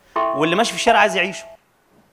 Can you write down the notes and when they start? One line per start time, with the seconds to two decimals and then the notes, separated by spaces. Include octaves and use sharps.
0.16 E4 A4 E5 G5 C6 C#6
0.87 D#5 E5 G#5 A5